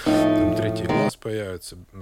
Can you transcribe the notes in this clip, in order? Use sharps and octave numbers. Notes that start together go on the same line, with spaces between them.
A2 F3 A3 D#4
D#3 G#3